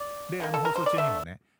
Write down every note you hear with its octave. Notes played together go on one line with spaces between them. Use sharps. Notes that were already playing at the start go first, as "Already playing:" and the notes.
Already playing: D5
D3 G3 A#3
A4
A#4
C5
D5
D3 A3 E5